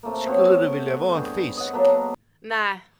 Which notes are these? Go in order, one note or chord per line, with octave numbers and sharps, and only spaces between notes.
C3 A3 A#3
B3 C4 F#4 C#5
G2 G#4 G5
D#5 F#5
F#3 A#3 B3 A4